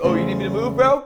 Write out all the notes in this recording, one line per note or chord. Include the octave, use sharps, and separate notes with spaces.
E2 C#3 A3 C5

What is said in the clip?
Oh, you need me to move, bro?